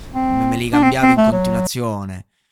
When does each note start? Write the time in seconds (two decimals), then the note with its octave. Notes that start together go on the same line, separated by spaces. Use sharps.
0.15 C4
0.73 D4
0.83 C4
1.02 C4
1.18 A3
1.32 F#3